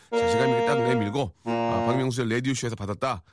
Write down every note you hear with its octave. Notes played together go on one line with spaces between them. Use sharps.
A#3
A#2